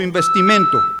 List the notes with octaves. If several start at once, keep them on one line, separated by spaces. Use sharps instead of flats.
E6